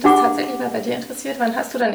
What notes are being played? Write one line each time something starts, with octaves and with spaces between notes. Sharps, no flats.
D4 G4 G#4 F#5 D6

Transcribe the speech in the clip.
das tatsächlich mal bei dir interessiert. Wann hast du deinen